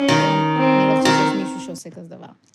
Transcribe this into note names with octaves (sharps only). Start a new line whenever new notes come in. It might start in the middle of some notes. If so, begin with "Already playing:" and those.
Already playing: C#4
D#3
C4
D#3